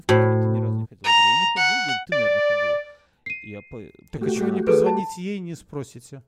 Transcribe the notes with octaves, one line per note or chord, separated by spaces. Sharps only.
A2 F#4 C5
A#5
F#5
D5
C7 D#7
A3 F#4 G4
G#4 A4 B4
A5